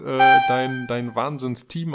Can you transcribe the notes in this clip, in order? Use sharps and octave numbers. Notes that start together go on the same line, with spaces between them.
G5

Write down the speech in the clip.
äh, dein, dein Wahnsinnsteam